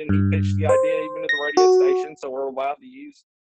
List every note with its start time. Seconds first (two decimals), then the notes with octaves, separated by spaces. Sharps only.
0.09 G2
0.69 C5
1.29 A#6
1.57 F#4